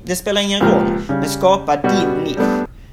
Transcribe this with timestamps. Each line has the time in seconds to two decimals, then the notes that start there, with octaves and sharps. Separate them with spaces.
0.61 C#2 A#2 F3 G4 A#5 F6
1.09 C#3 G3
1.84 B2 G3 B3 F#4
2.37 G3 A3 B3 D4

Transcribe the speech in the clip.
Det spelar ingen roll. Men skapa din nisch.